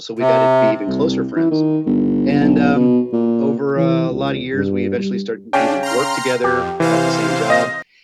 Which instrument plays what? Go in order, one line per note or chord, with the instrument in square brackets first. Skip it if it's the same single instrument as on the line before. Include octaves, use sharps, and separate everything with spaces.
[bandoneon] C3
[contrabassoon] C2
E3
D#3
G1
B1
B2
A#2
[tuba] E3
C#2
G2
G3
[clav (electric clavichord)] C#3 C#4 [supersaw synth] D4 [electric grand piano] G5
[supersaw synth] A#5 C6 F6
[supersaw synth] F2 [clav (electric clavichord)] G4
[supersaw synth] C3 C5 F5 [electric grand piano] E3
[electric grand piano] D#5 A#6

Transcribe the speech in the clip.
So we got to be even closer friends. And um, over a lot of years, we eventually started even work together at the same job.